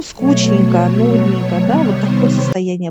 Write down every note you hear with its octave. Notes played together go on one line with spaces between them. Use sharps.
B2 F#3 A3 C#5
C#5
C3 D#3 G3 B3 C#5
C5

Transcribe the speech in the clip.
скучненько, нудненько, да, вот такое состояние